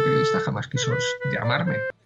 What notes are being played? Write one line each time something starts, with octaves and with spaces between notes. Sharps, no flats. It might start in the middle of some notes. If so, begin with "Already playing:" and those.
Already playing: A4
B4
A4
B4
B4
D5
C5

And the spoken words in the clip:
periodista jamás quiso llamarme